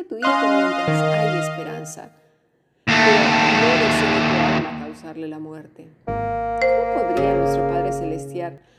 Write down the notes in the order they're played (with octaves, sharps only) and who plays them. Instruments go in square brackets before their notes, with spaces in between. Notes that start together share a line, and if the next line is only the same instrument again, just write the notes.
[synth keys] C#4 C6 F#6 [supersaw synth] D#5 F5
[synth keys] D#3
[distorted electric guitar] D#2 A3
[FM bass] G#1 [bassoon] A#3
[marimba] C5
[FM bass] G1 [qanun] C#3